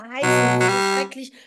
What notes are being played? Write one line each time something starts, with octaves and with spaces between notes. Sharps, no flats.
B2 F#3
F#3
G3